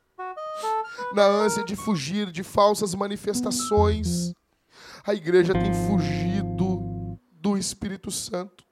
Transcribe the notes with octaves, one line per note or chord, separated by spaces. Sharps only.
F#4
D#5
A4
F6
B4
D5
A#4
C#6
B3
E6
F2
E2
F3
G#1 F3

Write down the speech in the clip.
na ânsia de fugir de falsas manifestações, a igreja tem fugido do Espírito Santo.